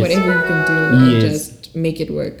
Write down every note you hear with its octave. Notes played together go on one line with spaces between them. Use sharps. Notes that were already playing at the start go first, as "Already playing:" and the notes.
Already playing: C#2
F#2 A4
B4
F#2
F#4
E3
E2
F#2 E4